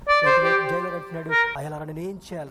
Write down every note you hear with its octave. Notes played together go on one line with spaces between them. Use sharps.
D5
C5
G4
A#4